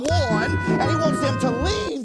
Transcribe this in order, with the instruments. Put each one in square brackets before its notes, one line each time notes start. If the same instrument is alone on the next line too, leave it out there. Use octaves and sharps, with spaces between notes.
[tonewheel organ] F#2 [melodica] B4
[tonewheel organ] E3 A3 D#4 F#4
F#2
E3 A3 D#4 F#4
[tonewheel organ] A2 [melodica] D#5
[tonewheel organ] E3 G3 C4 D#4
[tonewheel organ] A2 [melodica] C5
[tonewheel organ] E3 G3 C4 D#4
D#2